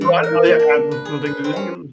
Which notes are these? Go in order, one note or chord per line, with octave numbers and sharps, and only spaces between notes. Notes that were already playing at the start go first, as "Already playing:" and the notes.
E3
A#4
A#3
D4
B4
G#4
B4
C4
C#4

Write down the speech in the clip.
Claro, aliás, ah, não tenho dúvidas nenhuma.